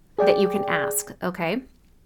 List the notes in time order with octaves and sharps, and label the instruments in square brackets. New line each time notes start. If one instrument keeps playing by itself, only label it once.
[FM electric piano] G#4 D5 G5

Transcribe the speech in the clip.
that you can ask, okay?